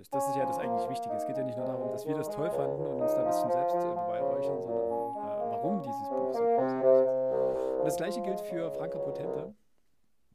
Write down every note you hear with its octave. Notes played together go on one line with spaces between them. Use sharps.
C#4
F3
A#3
A#3
D#4
G#3
C3
G#3
D#3
G#3
C#2
C#2
D#4
F3
F3
F3
F3
C#3
F#2
A#2
C#4
G#3
A#3
C#4
C#4
C3
A#3
C3
C3
C3
C2
C2
F3
F3
G#3
C#3
C#2
F#3
C2